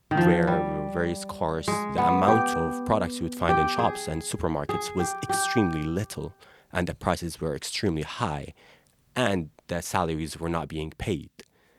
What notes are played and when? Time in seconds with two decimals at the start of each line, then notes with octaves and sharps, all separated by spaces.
0.11 D#3
0.17 F3
0.47 G3
1.68 G#3
1.98 B3
2.28 G4
3.49 G4
3.79 G#4
4.69 G#4
4.99 G4
5.29 G4